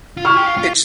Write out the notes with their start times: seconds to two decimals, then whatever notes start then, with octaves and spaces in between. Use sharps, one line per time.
0.17 F4
0.25 E4 C#6 F6
0.36 G4
0.46 F4
0.58 F4